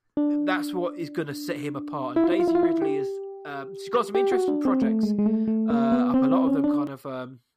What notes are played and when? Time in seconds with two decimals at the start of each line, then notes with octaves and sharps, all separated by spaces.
0.17 D4
2.16 E4
2.24 F4
2.32 E4
2.40 F4
2.48 E4
2.55 F4
2.63 E4
2.82 G4
4.15 G4
4.32 F#4
4.48 D4
4.65 C4
4.82 A3
5.03 G#3
5.19 G#3
5.26 A3
5.48 A3
5.70 A#3
5.92 B3
6.14 C4
6.31 C4
6.47 C#4
6.64 D4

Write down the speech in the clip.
that's what is going to set him apart. And Daisy Ridley is um, she's got some interesting projects uh, up. A lot of them kind of um,